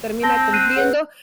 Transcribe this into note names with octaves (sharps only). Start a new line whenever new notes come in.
C4 A5 A#6 G7
F#6 C7 D#7
G#4 B4 F#5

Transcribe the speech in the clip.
termina cumpliendo.